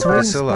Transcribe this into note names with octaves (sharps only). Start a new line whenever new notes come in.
C5 D5 F#5 G#5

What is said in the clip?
своим присылал.